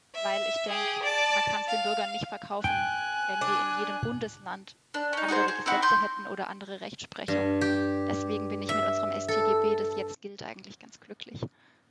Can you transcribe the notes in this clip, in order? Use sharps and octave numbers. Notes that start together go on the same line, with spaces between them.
E5
G4 G#4
D5 A5
F5
G5 G#5 F#6
D4
D4
C#4 D#4
D#4 F#4 G#4 C5
G#4
C4 D#4 E4 F#4
C6 G6
G2
G4
E5
A4